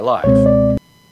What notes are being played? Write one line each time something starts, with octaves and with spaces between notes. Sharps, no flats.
C#2 B2 G#3 C4 C#5
D5